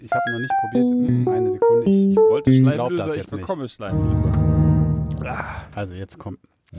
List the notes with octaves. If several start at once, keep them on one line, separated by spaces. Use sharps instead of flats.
F5
G#6
G5
B3
B2
F#4
A#4
G3
A4
C3
D2 G2 A#2 D#3